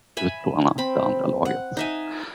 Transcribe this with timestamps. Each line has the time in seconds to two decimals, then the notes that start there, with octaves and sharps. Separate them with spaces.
0.17 E5 G#5 B5
0.78 C4 B5
1.45 F#5
1.77 D#4 E5 G#5